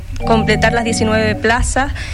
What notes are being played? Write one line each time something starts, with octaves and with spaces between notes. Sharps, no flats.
D#2 D#3 G3 B3 G5
F#5
G2 F#3 B3